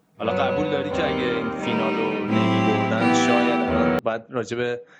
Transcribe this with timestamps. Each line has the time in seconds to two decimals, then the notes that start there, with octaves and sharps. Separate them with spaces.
0.20 G2 F#3 B3
0.89 D#2 D#3 G3 C4
1.57 D#3 G3 B3 D#4
2.27 A2 F#3 C4 E4 G4
2.96 E3 B3 E4 G4
3.65 E2 D#3 F#3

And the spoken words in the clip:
حالا قبول داری که اگه این فینال رو نمی بردن شاید الان باید راجع به